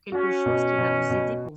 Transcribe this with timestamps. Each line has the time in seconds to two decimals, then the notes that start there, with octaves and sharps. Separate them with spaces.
0.12 C#4 F#4
0.46 B2
0.78 B2
1.10 B2